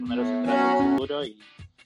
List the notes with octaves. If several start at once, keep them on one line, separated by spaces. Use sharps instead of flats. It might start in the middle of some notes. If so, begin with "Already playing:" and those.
Already playing: B3
A2
F#3 C#4 F#4
A2 C#4